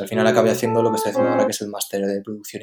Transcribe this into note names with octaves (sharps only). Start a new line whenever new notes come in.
B2
A4
A#2 C4 C#4 C5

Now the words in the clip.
Al final acabé haciendo lo que estoy haciendo ahora, que es el máster de producción